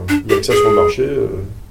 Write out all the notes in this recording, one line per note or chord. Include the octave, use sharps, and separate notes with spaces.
D4
G4
G#4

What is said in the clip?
il n'y a que ça sur le marché. euh,